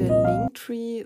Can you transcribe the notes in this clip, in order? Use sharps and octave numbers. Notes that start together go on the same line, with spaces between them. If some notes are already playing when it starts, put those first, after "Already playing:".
Already playing: C2 A#2 F3 A#3
D#5
F5